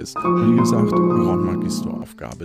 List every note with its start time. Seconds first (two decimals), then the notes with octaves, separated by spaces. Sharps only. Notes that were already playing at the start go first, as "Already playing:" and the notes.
0.16 D#6
0.24 F3 C#6
0.41 A#2
0.58 A#2 C6
0.75 G#3
0.92 F3 C#6
1.10 A#2 D#6